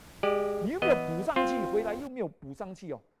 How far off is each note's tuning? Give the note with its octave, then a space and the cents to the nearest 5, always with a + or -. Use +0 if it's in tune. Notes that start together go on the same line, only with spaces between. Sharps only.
G#3 -10 G4 -5 D5 +25
E3 +0 B3 +0 D#5 +0
C4 +0 F4 +5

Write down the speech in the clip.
你又没有补上去，回来又没有补上去哦，